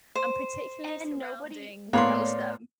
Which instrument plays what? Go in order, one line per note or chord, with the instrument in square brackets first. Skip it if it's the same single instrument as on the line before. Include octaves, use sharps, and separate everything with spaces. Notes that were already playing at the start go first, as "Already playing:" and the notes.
[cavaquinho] C5
[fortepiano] A2 A#3 B3 [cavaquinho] C#5 D5 C6